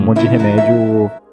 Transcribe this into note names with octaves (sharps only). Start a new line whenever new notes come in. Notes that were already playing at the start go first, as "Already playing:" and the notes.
Already playing: C#3
E2 E4
F#3 F#4
E5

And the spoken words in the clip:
um monte de remédio